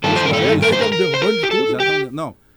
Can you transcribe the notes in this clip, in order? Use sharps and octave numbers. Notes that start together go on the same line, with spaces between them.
G2 D#3 A4
C5
A#4
A4
A#4
C5
A#4
A#4
C5
A#4
G4
A4
G4